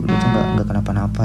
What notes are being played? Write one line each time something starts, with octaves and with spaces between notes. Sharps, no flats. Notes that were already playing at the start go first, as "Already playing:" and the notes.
F#3